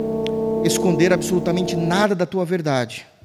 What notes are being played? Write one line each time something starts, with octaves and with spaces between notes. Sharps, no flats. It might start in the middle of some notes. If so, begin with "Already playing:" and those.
Already playing: F#2 D#3 A3
F4
F4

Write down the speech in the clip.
esconder absolutamente nada da tua verdade,